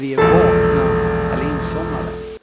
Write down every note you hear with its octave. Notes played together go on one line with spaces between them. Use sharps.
E1 A#1 A4